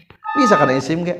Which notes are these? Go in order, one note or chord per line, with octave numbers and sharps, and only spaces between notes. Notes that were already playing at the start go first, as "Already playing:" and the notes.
G#5 A5 D#6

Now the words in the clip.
Bisa karena isim ke?